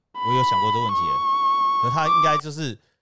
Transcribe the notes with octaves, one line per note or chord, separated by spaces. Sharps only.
B5
C#6
D6